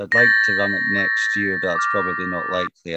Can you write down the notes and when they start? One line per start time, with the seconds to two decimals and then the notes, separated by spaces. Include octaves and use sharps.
0.12 A#6
0.18 C#6 G6 A6
0.96 C#6 E6 G6
1.75 D6 F6